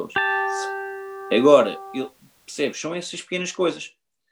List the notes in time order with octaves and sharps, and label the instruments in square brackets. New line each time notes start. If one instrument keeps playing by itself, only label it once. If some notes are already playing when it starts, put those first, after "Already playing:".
[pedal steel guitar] G4 A5